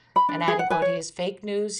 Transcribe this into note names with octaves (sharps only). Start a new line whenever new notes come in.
B5
D4
G#4
F#5
B4 G#5
C#5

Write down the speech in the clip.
and adding, quote, he is fake news.